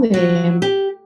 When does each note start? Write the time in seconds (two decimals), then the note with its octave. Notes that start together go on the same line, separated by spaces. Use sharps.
0.14 F#3
0.62 G4